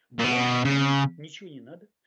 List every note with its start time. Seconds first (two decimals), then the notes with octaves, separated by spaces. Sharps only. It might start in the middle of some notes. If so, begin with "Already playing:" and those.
0.19 A#2
0.24 B2
0.65 C#3